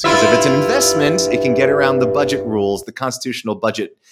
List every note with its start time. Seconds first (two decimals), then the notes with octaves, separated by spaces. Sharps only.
0.04 G2 E4 F4 E5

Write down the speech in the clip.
Because if it's an investment it can get around the budget rules the constitutional budget